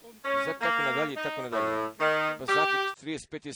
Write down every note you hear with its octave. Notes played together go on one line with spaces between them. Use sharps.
C#4
A#3
D#4
A2
D#3
G4